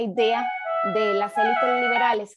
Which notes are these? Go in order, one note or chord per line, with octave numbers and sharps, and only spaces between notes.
F#5
G#5
F#5
E5
G#5
F#5
E5
F#5
A#5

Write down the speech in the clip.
idea de las élites liberales